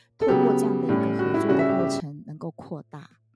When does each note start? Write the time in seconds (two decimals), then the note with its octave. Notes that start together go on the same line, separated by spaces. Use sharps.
0.22 A4
0.28 C#3 F#3 B3 G4
0.89 A2 G3 C#4
1.19 F#4
1.34 E4
1.49 C#3 G3 C#4 F#4
1.59 E5
1.69 G4
1.79 G4